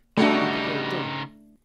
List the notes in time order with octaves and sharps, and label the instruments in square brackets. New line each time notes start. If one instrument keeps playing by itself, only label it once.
[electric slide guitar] C#3 D#4 [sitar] G3 F#4 [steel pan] A3 D4